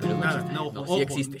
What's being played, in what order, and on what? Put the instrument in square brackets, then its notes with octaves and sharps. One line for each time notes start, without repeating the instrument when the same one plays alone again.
[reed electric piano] D3 F3 [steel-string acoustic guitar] G#3 F4 F#4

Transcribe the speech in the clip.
virus no nada, existe. no, ojo, No, sí ojo, existe.